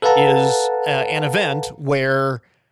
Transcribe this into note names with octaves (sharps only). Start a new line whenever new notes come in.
A4 B4 F5 F#5 A5 A#5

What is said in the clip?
is uh, an event where